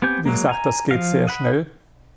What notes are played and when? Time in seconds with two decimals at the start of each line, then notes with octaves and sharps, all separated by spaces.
0.02 B3 C4 G4 G#5 G6
0.25 F#3 G#3 A#3
0.49 G#5 A#5
0.91 F3 F5
1.27 D#5 F#5 B5